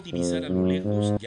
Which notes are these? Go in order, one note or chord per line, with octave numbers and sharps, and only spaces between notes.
F2
F#2
G#2